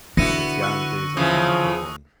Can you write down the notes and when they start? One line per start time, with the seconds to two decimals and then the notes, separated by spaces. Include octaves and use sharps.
0.17 D3 B3 E4 F#4 A#6 C#7 D#7
0.61 C#6 E6 F#6
1.17 C#3 E3 F3 D#6